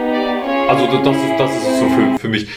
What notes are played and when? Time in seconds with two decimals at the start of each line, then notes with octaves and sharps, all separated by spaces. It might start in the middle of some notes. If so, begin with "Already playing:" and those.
Already playing: B3 D#4 G4
0.13 D5
0.43 C#4 F4 G#4 C#5
1.04 C#4 E4 G#4
1.64 C4 E4 G#4 C5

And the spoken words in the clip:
Also das ist, das ist so für, für mich.